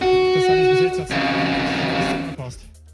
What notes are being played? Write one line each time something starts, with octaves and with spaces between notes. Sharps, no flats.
F#4
F2 C#3